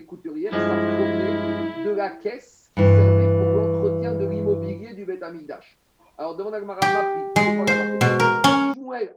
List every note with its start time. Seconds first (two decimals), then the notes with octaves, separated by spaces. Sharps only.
0.52 G2 F3 G#3 E4
2.77 G2 E3
6.82 G4
7.36 G#3
7.67 C5
8.01 B2
8.20 A#4
8.44 C#4